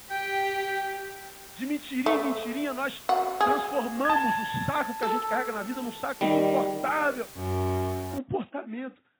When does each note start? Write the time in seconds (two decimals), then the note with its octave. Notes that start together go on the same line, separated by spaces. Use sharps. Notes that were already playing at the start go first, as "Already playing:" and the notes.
0.10 G4 G5
2.06 A3
3.09 F#4
3.41 G#4
4.05 A5 G#6
5.03 A4
6.21 D#3 G3
7.37 F#2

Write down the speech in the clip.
De mentirinha em mentirinha, nós transformamos o saco que a gente carrega na vida num saco insuportável. Comportamento,